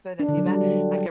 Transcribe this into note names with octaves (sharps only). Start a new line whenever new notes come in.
D4
D3
F#3
G3